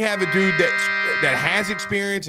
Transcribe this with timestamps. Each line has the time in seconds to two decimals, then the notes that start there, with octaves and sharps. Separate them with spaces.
0.11 G3 G4 D#5 C6